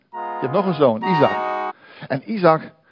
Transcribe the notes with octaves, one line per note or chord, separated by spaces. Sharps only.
G#3 B3 F4 A#5
G#3 D#4 F#4 A#5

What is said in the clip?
je hebt nog een zoon, Isaac. En Isaac,